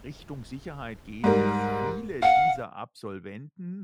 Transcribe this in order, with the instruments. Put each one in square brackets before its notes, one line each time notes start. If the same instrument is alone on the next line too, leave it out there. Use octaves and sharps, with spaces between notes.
[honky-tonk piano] G#2 G3 A#4
[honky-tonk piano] F5 [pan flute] F#5